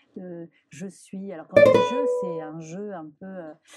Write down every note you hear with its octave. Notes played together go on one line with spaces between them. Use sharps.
D5
C5
B4